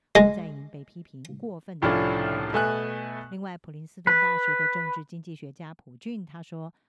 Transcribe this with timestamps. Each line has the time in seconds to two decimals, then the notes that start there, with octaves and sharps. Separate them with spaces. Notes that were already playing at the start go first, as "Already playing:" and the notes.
0.15 G#3
1.82 C2 A2 F3 C#4 D4 A4
2.53 B2 A3 G#5 F#6
4.07 B4